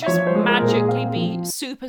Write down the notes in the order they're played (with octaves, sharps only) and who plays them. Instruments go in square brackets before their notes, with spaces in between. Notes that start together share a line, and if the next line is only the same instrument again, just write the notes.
[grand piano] E5
F3 C#5
C5
G#3
A#4
A#2
G#4
C4 F5
F3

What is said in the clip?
just magically be super